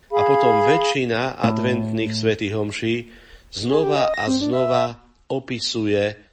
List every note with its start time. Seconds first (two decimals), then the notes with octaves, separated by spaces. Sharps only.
0.11 G#4 F5 B5
1.44 A2
3.70 G#4
3.83 G4
3.96 D#5
4.14 A#6
4.27 C4
4.41 D4
4.53 E5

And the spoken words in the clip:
A potom väčšina adventných svätých omší znova a znova opisuje